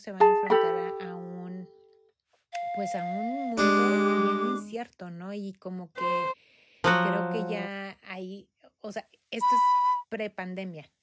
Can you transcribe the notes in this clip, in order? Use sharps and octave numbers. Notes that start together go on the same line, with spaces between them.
G#4 A5
G4 A4 B5
F5
G#3 D4 G4 D6
C5
F3 F#3 F#4
B5